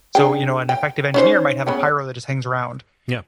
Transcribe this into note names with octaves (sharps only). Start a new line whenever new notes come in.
D4 G#4 G5
G5
C#4 D#4 C5
C#3 B3 G5